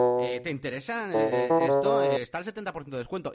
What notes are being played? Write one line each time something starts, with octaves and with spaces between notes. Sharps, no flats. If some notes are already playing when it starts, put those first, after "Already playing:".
Already playing: B2
A2
B2
E3
E3
C#3
C#3